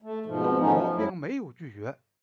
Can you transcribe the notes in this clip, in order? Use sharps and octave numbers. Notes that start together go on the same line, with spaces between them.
A3
G#2 B2 F3
F3 F#3 A3 B3 C#4 D#4
F3
F#2 F#3 E4